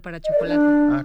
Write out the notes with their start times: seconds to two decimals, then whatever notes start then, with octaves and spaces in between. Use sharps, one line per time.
0.24 D#5
0.31 D5
0.38 A#4
0.45 D4